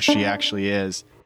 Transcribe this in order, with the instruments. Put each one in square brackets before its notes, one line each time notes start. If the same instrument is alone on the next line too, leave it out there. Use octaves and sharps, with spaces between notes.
[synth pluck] D4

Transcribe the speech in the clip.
she actually is.